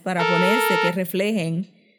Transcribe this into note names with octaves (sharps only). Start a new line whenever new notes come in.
A4 A#4